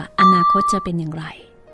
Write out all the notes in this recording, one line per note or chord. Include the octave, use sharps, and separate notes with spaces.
D6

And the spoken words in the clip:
อนาคตจะเป็นอย่างไร